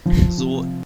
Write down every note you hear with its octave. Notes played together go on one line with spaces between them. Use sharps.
F3
C3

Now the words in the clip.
So